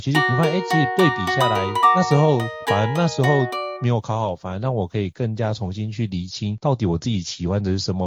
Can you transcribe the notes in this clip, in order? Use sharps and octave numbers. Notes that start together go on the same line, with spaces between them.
F#4 A#5 D6
A#4
F#4
F#4 A#5 D6
F#4
B5 D#6
A#4
B5
F#4 A#5 D6
A#4
D#5
A#4 G#5 B5
D#5
F#4
D5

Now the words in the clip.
其实你发现，诶，其实对比下来，那时候反而那时候没有考好，反而让我可以更加重新去厘清到底我自己喜欢的是什么。